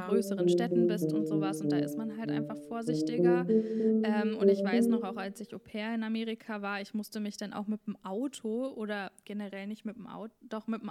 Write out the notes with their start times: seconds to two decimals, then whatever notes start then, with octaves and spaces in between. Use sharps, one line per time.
0.08 G3
0.40 F3
0.71 F3
1.02 D#3
1.32 D#3
1.63 D3
2.25 D3
2.87 D#3
3.18 F3
3.49 A3
3.80 A3
4.42 G3
4.73 A#3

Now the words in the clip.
in größeren Städten bist und sowas und da ist man halt einfach vorsichtiger. Ähm, und ich weiß noch, auch als ich Au pair in Amerika war, ich musste mich dann auch mit dem Auto oder generell nicht mit dem Auto, doch mit dem